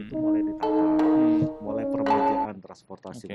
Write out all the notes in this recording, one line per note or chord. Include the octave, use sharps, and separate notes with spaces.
D#4
D#4 A4
D#3
C#4
G#3 E4 A5